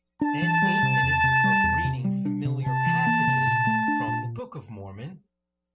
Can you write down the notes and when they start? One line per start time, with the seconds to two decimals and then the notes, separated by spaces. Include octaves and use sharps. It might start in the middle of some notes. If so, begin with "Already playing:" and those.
0.21 D4 A5
0.42 E3
0.62 G3
0.83 C3
1.03 E2
1.24 C3
1.44 G3
1.64 E2
1.84 C3
2.04 G3
2.25 D4
2.45 C3
2.65 C3 A5
2.86 E3
3.07 A#3
3.27 C3
3.47 A#2
3.67 A3
3.88 D4
4.08 A#2